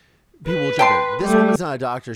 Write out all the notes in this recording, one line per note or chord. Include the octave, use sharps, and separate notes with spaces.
B4
G5 A5 C6
G3 A3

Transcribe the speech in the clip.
people will jump in. This woman's not a doctor.